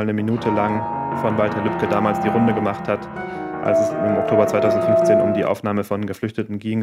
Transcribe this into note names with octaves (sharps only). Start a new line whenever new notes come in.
F#1
E2
A#5
F#1
G#5
F#1
C#3
F#1
E2
E2
F3 G5
F3
C#2
C#2
F3
C#2
F3
C#2
F#3 F#5
D#3
D#2
E5
D#2
D#3 D#5
A3 F5
D#2 E5
F#3 D#5
A#2 D#5
F3 E5
F3 E5
A#2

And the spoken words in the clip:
eine Minute lang von Walter Lübcke damals die Runde gemacht hat, als es im Oktober 2015 um die Aufnahme von Geflüchteten ging.